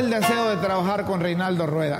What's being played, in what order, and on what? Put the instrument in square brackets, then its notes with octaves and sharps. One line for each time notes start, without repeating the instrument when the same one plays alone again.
[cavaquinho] F4 A4 F5 C#6